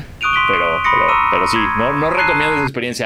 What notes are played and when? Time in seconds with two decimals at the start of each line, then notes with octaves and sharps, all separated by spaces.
0.21 C#6 D#6 F#6 D7 D#7 F7
0.33 C6 B6 D7 G7
0.84 B5 C6 D#6 A#6 C#7
1.08 A#5 C#6 E6 D#7
1.56 G#6
2.17 A5 A#5 F#6 C7 D#7